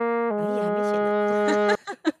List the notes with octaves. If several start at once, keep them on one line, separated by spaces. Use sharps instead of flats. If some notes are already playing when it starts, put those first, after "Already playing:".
Already playing: A#3
G#3